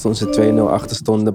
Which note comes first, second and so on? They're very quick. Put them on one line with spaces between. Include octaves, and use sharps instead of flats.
D4 C5 D5